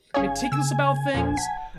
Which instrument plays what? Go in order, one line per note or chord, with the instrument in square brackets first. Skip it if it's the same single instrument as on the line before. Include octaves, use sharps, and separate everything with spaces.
[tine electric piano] G1 F5 [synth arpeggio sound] C#4 G#4 C#5 [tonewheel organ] G#5
[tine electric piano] C#3 [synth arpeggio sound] E6
[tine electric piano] E2 A4 [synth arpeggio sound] A#2 F3
[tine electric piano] F#5 A5 [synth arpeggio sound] B6